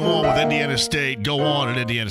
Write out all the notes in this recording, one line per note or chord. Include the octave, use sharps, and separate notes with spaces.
F3 G#3
D#5 E5 F#5 G5
A#3
D#4 C5 F#5